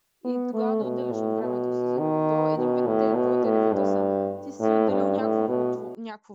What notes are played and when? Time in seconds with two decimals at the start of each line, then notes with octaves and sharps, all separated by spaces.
0.25 B3
0.54 A3
0.83 B2
1.12 A2
1.41 B2
1.99 D#3
2.58 B2
2.87 A2
3.15 B2
3.44 A2
3.73 G2
4.60 A2
4.89 G2
5.18 A2
5.48 B2